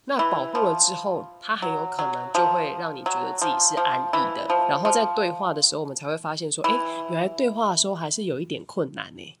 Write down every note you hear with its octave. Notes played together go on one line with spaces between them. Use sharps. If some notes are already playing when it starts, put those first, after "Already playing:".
E3
F3
F#3
F#3
F3
F#3
F3
F3
E3
F3
F3
E3